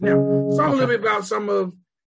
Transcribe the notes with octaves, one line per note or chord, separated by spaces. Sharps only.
C#3 F#3 C#4 G#4 D#5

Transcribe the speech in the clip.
Now, let's talk a little bit about some of